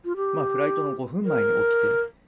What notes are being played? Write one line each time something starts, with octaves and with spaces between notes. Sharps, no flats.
F4
G4
A#4